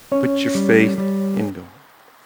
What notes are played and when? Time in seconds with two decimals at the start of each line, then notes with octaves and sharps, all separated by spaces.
0.12 C#4 C#5
0.55 G3
0.98 G3